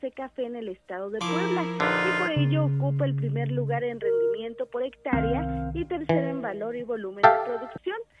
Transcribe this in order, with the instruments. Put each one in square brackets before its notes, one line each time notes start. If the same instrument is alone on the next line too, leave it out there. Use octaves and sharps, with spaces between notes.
[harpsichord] F3 D6 [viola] E4 A#4
[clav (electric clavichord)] A#1 D3 [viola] D#4 B4 [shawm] F4
[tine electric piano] C#3
[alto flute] A#4
[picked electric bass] C2 D#3 [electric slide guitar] C4 A#4 F5
[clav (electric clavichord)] E3
G4 A4 E5 F5 G5 A5